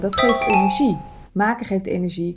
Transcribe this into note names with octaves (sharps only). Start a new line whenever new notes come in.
E6
C5 E5 G5 D#6
C#6
G5
A5
G#5